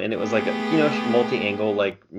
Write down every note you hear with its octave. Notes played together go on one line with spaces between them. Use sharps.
A3 B3 G4 G#4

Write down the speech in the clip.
and it was like a you know multi angle like